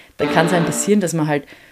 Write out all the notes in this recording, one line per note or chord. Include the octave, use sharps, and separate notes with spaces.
A#3 D4 A4 D5